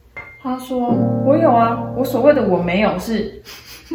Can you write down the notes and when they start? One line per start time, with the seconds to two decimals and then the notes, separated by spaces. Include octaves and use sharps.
0.17 C7
0.88 A#2 D#3 G3 A#3 C4